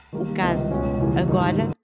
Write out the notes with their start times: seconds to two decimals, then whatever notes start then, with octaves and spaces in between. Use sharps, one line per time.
0.13 D#3 G3 A#3
0.41 C#2 C3 D#3 G3
0.70 C#2 B2 G#3 C#4 F#4
0.99 E2 C#3 E3 G3 A#3
1.28 G#2 D#3 G3 A#3 D#4
1.57 D3 F#3